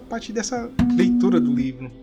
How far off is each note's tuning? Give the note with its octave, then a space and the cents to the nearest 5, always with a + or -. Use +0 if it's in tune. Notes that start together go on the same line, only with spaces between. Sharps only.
B3 -35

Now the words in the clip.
parte dessa leitura do livro.